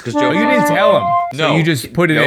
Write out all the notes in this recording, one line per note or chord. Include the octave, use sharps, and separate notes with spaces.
D4
D4
D5
C6
F5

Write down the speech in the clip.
Because Joe. Oh, was you on didn't his tell phone. him. So you just put it Nope.